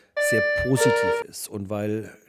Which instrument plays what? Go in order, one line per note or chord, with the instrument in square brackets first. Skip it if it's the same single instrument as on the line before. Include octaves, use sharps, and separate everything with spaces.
[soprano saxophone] D5
[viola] A#4 [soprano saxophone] D5